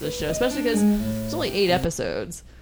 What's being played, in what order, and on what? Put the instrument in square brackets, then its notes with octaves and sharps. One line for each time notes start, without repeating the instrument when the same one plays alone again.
[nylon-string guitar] B4
D#5
D4
G#3
A2
G4
C3